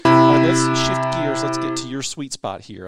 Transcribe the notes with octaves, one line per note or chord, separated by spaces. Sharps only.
C3 E4 B5